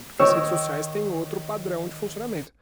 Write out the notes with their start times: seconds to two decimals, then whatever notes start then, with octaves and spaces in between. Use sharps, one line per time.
0.19 D#3 C#5 E6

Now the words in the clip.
Porque as redes sociais têm outro padrão de funcionamento.